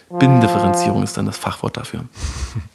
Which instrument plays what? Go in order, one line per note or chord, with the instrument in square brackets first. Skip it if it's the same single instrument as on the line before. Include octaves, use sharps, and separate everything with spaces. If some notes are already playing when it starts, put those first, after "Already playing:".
[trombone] F3